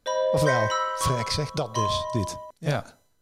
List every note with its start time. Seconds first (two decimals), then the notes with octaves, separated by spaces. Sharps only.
0.06 C5 D#5 B5
0.46 C6 G6 A#6 B6 C#7
0.70 B5 E6
1.01 C#6
1.74 D#5 B5 C6